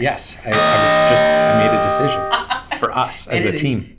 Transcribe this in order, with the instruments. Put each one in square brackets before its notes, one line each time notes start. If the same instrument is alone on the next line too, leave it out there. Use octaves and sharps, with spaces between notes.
[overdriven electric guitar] G4 D#5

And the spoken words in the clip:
Yes, I, I was just I made a decision for us as a team.